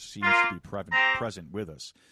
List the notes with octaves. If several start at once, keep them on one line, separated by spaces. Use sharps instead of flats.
A#3 F4
C4 G4 A#5